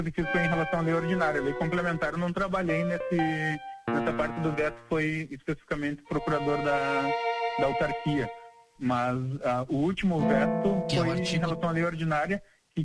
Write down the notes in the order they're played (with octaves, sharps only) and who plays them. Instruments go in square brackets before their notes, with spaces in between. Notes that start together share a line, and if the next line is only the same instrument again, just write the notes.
[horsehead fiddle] C#5 G5
F#4 B4
[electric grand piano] D5
C5
G5
A#2
[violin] A#4 F5
[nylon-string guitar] E3 F3 A3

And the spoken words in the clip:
eu fiz foi em relação à lei ordinária. A lei complementar eu não trabalhei nesse, nessa parte do veto, foi especificamente procurador da, da autarquia. Mas uh, o último veto que foi é artigo... em relação à lei ordinária que